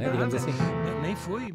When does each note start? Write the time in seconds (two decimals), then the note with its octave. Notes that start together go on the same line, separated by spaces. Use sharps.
0.04 F3 C4
0.23 B3
0.32 C3
0.41 B3
0.59 E2 A3